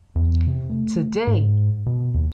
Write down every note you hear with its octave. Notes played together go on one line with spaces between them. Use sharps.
E2
C3
A3
G#2
B2
D#2